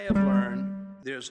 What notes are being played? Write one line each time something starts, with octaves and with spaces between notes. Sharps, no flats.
A3
G3